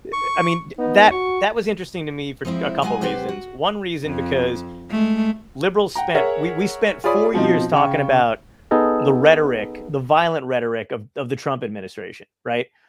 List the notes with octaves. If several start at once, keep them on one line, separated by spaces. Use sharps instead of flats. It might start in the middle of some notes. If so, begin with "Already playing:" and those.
C#6
B3 D#4
F#4 C#6
F3 G#3 C4 E4
F#3 G#3 B3 F4 G#4
C3 F#3 G4 B4 C5
F#4
F2
G#3 A3
F#5 G5 A#5
G#4 A#4 C#5 E5 F#5
F4 G#4 C#5 D5 B5 D#6
B2 F3 C4 D#4
C#3 G5 C#6
B3 D#4 G#4 A4 D#5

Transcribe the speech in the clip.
I mean, that that was interesting to me for a couple reasons. One reason because liberals spent we we spent four years talking about the rhetoric, the violent rhetoric of of the Trump administration, right?